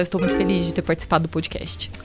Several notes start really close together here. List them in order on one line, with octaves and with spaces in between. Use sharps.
A#4 C5 C#4 G#4 E4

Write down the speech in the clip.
Estou muito feliz de ter participado do podcast.